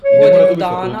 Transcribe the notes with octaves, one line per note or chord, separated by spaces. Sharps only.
C#5